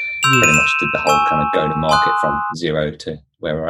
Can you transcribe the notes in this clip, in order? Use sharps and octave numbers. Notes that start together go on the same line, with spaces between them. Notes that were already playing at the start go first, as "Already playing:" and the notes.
Already playing: D7
C6 E6 G6 F7
E7
D#7
E7
G#5 C#6 E6
G#5 C6 D#6 F#6